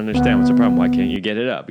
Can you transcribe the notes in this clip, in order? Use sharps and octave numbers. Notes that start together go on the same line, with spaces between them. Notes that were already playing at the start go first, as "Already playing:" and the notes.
D2 B3 F#5